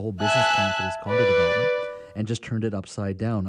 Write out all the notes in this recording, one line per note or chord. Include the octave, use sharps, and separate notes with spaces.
E5 G#5 A5 F#6
B4 D5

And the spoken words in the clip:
whole business plan for this condo development and just turned it upside down.